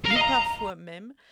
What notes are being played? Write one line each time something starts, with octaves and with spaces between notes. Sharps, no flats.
A#4
F5
D#5
A#5